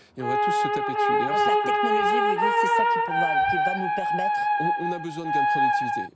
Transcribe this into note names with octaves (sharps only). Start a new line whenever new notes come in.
G#4
G#4
G#4
G#4
A#4
G5
G#5
G#5